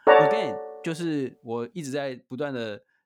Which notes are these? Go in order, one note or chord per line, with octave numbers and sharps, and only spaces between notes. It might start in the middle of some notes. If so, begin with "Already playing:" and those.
A4 C#5 D5 F#5 A5 A#5